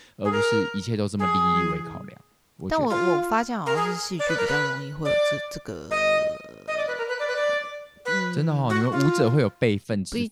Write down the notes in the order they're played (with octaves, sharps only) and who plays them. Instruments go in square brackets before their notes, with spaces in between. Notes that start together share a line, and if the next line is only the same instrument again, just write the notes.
[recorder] G#4
A#4
G#4
F4
A#4
G#4
D5
B4
A#4
B4
D5
D#5
D#5
D5
B4
A#4
B4
D5
B4
D5
B4
F#4
F4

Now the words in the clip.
而不是一切都这么利益为考量。嗯，我但我我发现好像是戏剧比较容易会有这这个。嗯，真的哦，你们舞者会有辈分之分吗？